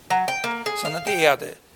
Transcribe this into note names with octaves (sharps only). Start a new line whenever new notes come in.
F#3
G5
A#3
G#4
F5
G5